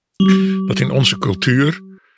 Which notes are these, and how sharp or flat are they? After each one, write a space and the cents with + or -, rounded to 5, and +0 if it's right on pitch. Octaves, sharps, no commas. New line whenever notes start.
G3 -40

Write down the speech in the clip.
dat in onze cultuur,